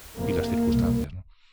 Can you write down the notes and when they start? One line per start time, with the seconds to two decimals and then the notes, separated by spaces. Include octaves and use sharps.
0.16 F1 E2 C3 A#3
0.67 C2 B2